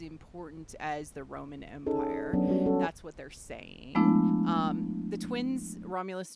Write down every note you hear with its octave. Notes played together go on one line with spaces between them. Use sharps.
C#4 D#4 G#4 A4
F#3 B3 C#4 D4
G3 C#4 F#4
C#4 A4
F3 G#3 A3 B3 D4 E4